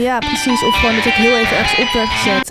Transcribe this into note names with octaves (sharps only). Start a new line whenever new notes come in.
D4
G5
B5
G3
G#2
G4
G4
F#2
G#4
B5
A2
C4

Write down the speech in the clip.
Ja, precies. Of gewoon dat ik heel even ergens op werd gezet.